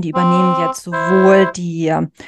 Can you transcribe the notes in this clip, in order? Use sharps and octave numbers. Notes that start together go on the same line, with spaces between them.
C4
E4 C5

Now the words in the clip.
Die übernehmen jetzt sowohl die